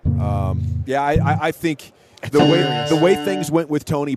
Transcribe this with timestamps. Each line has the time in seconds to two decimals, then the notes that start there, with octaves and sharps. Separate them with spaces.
0.05 F2 A2 C#3 A#3
1.16 G#2 C#3 E3
2.39 D3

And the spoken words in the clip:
Um, yeah, I, I, I think That's the way the way things went with Tony